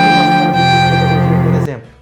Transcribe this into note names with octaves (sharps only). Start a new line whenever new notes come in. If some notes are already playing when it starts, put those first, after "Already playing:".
Already playing: D3 F3 A3 G5
F2 C3 F3 G5